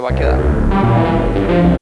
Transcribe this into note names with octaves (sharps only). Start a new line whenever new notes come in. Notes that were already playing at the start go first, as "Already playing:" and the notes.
C2
C2
D2
D1
G3
A#2
E3
F#1
G2
F3
C2